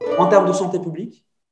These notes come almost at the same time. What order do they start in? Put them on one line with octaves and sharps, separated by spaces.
B4 A4 D4 D#4 D5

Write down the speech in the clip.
en termes de santé publique,